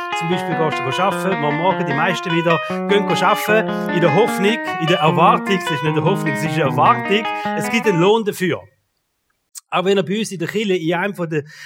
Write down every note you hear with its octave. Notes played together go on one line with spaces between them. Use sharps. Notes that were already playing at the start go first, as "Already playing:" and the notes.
Already playing: F4
G#4
F#3
B3
F4
B4
F3
A#3
D4
F3
A#3
F4
B4
D#5
F#3
D4
G#4
D5
F3
G#3
D4
G#4
A#3
D#4
F#4
D5
F3
A#3
F4
B4
D#3
G#3
D#4
D#3
B2
A#3
D#4
G#4
G#3
B3
D4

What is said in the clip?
Zum Beispiel gehst du arbeiten, Morgen die meisten wieder gehen arbeiten, in der Hoffnung, in der Erwartung, es ist nicht eine Hoffnung, es ist eine Erwartung, es gibt einen Lohn dafür. Auch wenn er bei uns in der Kirche in einem von den